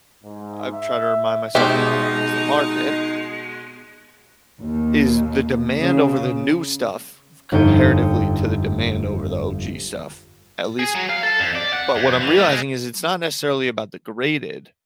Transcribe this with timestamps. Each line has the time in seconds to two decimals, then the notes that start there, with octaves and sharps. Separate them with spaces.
0.24 G#2
0.73 E5
1.55 B2 G#3 D#4 G4 C5 E5
4.59 D#2
5.79 C#3
7.52 G1 F2 D#4 G5 C#7 D#7
10.79 G#4
10.95 F#3
11.09 F5
11.23 A4
11.40 F2
11.55 D5
11.73 F#5
11.95 F2
12.21 E3
12.37 A3
12.48 G#3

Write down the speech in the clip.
I try to remind myself the market is the market. Is the demand over the new stuff comparatively to the demand over the OG stuff? At least, but what I'm realizing is it's not necessarily about the graded.